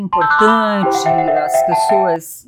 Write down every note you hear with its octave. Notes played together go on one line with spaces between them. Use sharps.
A5 C6
E6 G6
D6 F#6
C6 E6
B5 D6
E4 G4 C5 G5
F#5
E5 G5
F#5
E5
F#5
E5 G5
F#5 A5
E5 G5